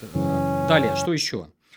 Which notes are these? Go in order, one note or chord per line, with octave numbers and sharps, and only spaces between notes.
F#2 C#3 E3 C#4